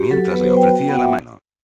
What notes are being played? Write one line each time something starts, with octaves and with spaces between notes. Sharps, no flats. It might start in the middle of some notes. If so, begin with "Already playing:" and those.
Already playing: F#4 G4
F#3 A4
B3 B4
C5
B3
G5
F#4
G5
B3 F#5
E5